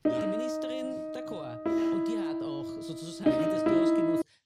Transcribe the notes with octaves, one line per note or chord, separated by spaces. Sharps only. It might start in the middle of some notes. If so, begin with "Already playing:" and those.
D#4
E4
D#4
E4